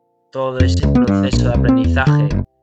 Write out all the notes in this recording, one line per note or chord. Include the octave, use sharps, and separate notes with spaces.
F2
C#2
B3
G2
A#1
C2
C4
E2
D3
F#1